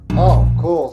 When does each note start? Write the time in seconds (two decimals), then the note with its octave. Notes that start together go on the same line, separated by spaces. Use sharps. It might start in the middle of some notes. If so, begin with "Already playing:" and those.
0.10 A#1